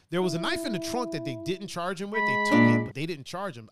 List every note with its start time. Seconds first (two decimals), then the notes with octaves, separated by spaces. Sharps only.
0.22 E4
2.15 G#3 B5
2.51 A#2 D4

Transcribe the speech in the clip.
There was a knife in the trunk that they didn't charge him with. They took it, but they didn't charge him.